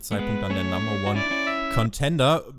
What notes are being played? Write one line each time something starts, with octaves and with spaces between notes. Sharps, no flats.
A3
G#3 B3 B4
A3 C#4 C#5
F#4
C#4 E4 D5
D4
C#4 E4
E5